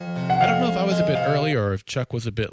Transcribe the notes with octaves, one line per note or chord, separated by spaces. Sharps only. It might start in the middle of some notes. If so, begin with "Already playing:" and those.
Already playing: F2
C3
F#5
F2 F5
F2
G#3
C3 F5